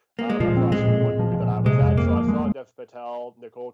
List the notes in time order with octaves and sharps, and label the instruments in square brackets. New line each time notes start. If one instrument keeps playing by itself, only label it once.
[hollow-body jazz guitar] A#3
G#3
[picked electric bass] A#2 [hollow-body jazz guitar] F3
[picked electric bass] C4
[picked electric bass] A#2 [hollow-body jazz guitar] G#3
[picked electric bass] A#2
A#2
F3
A#2
A#2
[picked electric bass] C3 [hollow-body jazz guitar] G#3
[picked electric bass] F2
[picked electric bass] F2 [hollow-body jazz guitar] A#3
[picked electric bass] F3
G#3